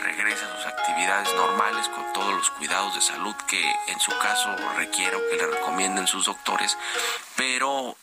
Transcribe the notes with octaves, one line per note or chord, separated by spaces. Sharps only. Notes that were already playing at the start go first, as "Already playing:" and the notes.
Already playing: D#4 G#4
B3 D#5
F4 G#4
A#3 C#5
F4 G#4
C#4 C#5
F4 G#4
C#4
G#4
B3 B4
D#4 G#4
A#3 A#4
C#4 F#4
C#4
F4 G#4
A#3 B4